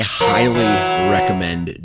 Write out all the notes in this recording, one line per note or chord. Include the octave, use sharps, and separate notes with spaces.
F3 A#4
E3 F#3